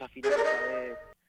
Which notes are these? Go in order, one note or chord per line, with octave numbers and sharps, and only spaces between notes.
G#4
D5
A#4
D#5